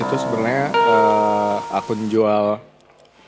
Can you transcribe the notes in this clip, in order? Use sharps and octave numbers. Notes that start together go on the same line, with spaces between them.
C2
A#4